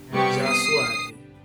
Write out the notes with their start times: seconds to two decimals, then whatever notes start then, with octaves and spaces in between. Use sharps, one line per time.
0.12 C3 G3 B3 G4 C#6
0.42 D#6 C7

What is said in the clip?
já suave.